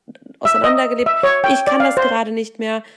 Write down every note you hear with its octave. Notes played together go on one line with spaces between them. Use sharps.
E5
D#5
E5
C#5
G5
D5
F5
C5